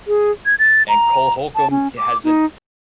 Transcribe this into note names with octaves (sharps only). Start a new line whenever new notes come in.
G#4
G#6
A6
A#5
A5
C#4
D6
D#4